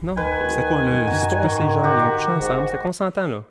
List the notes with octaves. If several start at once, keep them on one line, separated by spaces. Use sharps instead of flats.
D2 D#3 B4 G#5
F#2 F#4
G#2
D3 F#4 G4 F#5
F#1 G#2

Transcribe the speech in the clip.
Non. C'est quoi le. c'est-tu L'histoire, c'est que- gens, ils ont couché ensemble. C'était consentant, là.